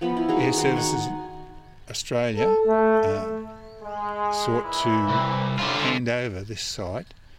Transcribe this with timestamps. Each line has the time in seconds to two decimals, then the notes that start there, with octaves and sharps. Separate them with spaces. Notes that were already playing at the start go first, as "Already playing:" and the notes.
0.01 F3 B3 F5 B5
0.17 E4
0.29 D#4 F#4 G#4
0.56 D#3 F#4 C6
0.76 D#4 F#5 G#5
2.37 A4
2.67 A3
3.82 G#3
4.62 A#2 E3 E4
5.09 C2
5.59 A1 D3 F4